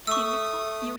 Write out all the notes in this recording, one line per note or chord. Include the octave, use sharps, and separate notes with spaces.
A3 C#6 D#6 E6